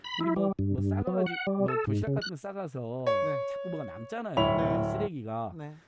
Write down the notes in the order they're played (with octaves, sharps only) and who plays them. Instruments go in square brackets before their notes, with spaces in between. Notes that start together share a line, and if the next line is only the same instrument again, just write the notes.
[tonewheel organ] B5
E4
G3
G2
G2
F#3
F#5
G3
A4
G#2
C#3
F#6
[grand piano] C#5
D1 E4 C#5 B5 F7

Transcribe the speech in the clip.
우리 뭐뭐 뭐 싸가지 뭐 도시락 같은 거 싸가서 네. 자꾸 뭐가 남잖아요 네. 쓰레기가 네.